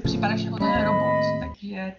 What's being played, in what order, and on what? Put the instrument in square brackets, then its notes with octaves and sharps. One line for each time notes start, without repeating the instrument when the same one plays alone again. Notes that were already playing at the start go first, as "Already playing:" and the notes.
[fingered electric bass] A2 C#3 F3
[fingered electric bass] G3 C#4 [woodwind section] D#5 B5
[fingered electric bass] D#2 A2 C4